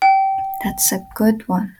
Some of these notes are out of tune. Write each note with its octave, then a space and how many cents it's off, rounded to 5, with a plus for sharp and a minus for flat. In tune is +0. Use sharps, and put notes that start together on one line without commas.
G5 -20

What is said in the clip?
That's a good one.